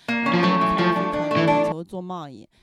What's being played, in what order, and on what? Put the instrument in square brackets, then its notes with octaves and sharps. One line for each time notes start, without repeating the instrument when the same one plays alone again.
[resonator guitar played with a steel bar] A#3
C#4
[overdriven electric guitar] F3
[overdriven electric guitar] F#3 [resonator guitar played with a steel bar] A3
[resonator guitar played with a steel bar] E3
[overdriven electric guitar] F3 [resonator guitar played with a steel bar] A3
[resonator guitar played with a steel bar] D4
D4
A3
[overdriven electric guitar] E3
[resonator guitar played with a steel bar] D4